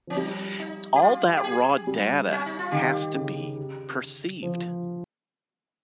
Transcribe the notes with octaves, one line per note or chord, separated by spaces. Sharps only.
F3 C#4
G3 D#4
D#4
G4
F4
G4
G#4
G3
C#4
D#4
F4
D#3 G4
C#3
F3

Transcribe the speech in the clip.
All that raw data has to be perceived.